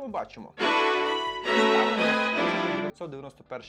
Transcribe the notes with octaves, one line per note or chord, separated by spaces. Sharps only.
D4 E4 F#4 A4 B4
B5
A3 C#4 F#4 B4 E5 A#5
C4 B4 D#5 G#5
F3 G3 D4 E4